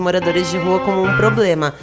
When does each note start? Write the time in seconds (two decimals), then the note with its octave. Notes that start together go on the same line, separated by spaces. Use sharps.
0.22 C4 C5 A5
1.04 C3 A#4 F6